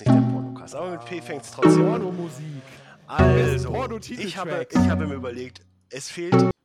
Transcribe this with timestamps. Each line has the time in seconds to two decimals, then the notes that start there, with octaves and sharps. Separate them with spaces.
0.06 B2 A3 C4
1.62 E3 G3 D#4 F#4 A4
3.19 E2 C3 F#3 B3 F#4
4.75 F#2 F#3 B3
6.32 B2 F#3 C4 F#4 A4